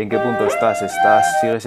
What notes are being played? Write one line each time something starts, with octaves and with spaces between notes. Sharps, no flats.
G4 D#5
D#5
D#5 F5
F5 G5
D#5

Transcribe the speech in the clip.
en qué punto estás? ¿Estás? ¿Sigues